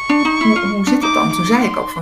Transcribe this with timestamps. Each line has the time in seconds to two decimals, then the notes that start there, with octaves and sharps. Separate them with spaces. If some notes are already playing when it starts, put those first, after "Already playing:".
Already playing: C#6
0.09 D4
0.25 D#4
0.41 E4
0.56 F4
0.87 D4
1.02 D#4 D6
1.34 D6
1.66 C6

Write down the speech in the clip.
hoe, hoe zit dat dan? Toen zei ik ook van,